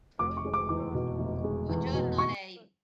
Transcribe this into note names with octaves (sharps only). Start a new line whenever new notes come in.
F1 D6
C#6
G#3
D6
E2 D6
B2
F1
G#3
E2
B2
C#6